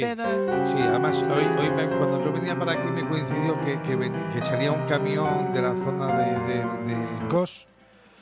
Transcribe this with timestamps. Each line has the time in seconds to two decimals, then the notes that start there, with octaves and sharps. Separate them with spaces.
0.24 G3 C5
0.48 F#4
0.51 C#3 G4
0.80 E3 F#4
1.08 C#3 G4
1.35 E3 G#4
1.63 C#3 C5
1.91 F#3 C5
2.19 C3
2.47 C3
2.74 C3 D5
3.03 C3
3.31 D#3
3.58 E3
3.85 G3
4.14 E3
4.41 C3 D#5
4.70 C3
4.98 G3
5.25 F#3 F#5
5.54 F#3
5.81 F#3
6.08 A#2 F5
6.36 A#2
6.64 A#2
6.92 E3
7.20 A2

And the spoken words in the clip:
ceda. Sí, además hoy, hoy me- cuando yo venía para aquí me coincidió que, que, ven- que salía un camión de la zona de, de- de Cos,